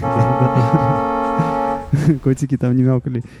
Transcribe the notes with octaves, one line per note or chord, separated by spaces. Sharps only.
A#3 C#4 A4